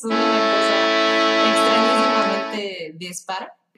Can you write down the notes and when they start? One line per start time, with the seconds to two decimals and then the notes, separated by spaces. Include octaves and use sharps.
0.11 A3 C#4 E4